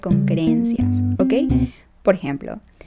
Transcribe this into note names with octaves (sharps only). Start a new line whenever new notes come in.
C#3 G3
A#3
G2 B3
C4
C#2 B2 B3 C4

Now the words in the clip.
con creencias, ¿ok? Por ejemplo,